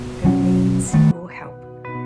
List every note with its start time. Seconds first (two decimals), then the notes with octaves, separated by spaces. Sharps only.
0.24 B2 F#3 C#4
0.93 D#3 A3